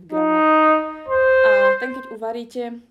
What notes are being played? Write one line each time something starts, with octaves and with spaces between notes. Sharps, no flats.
D#4
C5